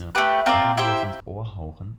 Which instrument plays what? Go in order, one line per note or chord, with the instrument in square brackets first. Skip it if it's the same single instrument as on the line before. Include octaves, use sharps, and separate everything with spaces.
[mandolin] A3 D4 G4 B4
C4 F4 A#4 D5
E4 G4 C5 E5